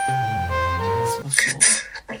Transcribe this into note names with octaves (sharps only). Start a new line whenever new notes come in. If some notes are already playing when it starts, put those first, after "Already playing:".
Already playing: G5
C3
A2
F2
E2 C5
F2
G2 A#4
A#2